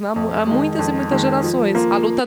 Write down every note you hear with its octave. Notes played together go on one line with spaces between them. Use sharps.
F2
D#3 G#3
F2
D#3 G#3
F3
A#3 F4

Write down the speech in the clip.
né? há muitas e muitas gerações. A luta